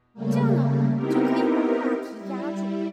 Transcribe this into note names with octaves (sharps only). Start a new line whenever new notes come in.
C#3 G3 A3 A#3
B3 C4 D#4 E4 G4 A#4
G3 E4